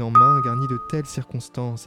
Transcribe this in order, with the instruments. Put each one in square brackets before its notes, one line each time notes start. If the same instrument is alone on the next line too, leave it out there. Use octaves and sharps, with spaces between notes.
[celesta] D#6